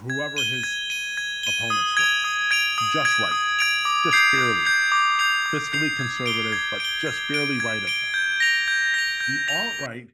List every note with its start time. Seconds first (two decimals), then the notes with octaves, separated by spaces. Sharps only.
0.10 G#6
0.37 D#7 G7
0.63 G#6
0.90 D#7 G7
1.17 G#6
1.43 D#7 G7
1.70 D#6
1.97 G#6 D7 F7
2.24 D#6
2.51 G#6 D7 F7
2.78 D#6
3.05 G#6 D7 F7
3.31 D#6
3.59 G#6 D7 F7
3.85 D6
4.11 G6 C7 F7
4.38 D6
4.65 G6 C7 F7
4.92 D6
5.19 G6 C7 F7
5.46 D6
5.73 G6 C7 F7
5.99 G#6
6.26 D7 G7
6.52 G#6
6.80 D7 G7
7.06 G#6
7.34 D7 G7
7.60 G#6
7.87 D7 G7
8.14 G6
8.40 A#6 F7
8.68 G6
8.94 A#6 F7
9.20 G6
9.48 A#6 F7